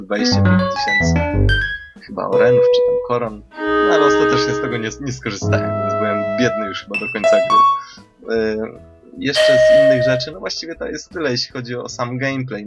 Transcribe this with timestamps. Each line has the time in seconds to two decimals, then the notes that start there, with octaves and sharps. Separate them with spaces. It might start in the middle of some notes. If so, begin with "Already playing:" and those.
0.19 B3
0.32 G2
0.45 F#3
0.59 C#5
0.76 G#5
0.88 B6
1.00 E2
1.16 D4
1.34 G1
1.49 G6
1.62 G#6
2.33 B4
3.56 D#4 G#4
5.42 G#2 E5
6.94 E7
7.24 E5
7.50 C#6
9.36 D#5